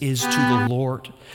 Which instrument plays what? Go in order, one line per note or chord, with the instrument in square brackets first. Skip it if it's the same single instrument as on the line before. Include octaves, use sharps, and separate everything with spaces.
[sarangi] B3 [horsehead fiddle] G4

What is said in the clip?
is to the Lord.